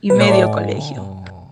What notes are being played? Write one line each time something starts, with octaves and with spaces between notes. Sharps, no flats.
B4
C#5
D5